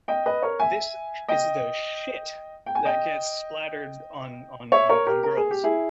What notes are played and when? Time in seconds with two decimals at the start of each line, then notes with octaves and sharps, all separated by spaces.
0.08 D#5 G5
0.26 B4 D#5
0.42 A#4 C#5
0.60 E5 G#5
1.28 D#5 G5
2.66 G5
2.75 G#5
2.85 D#5 G5
4.72 C#5 E5
4.89 A#4 C#5
5.06 G4 A#4
5.23 A#4
5.37 G#4
5.51 G4
5.64 E4 G#4